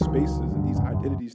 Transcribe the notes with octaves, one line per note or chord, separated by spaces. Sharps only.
C#2 D#3 F#3
D2 G2
E2 G#2 C#3
F#2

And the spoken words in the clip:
spaces and these identities